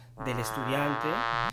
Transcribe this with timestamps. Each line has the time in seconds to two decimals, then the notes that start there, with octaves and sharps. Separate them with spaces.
0.19 A2
0.98 A#2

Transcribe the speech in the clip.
del estudiante